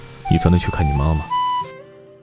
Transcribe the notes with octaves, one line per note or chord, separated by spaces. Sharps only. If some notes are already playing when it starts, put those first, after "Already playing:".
G5
F#5
A5
A5
G5
A5
B5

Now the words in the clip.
你才能去看你妈妈。”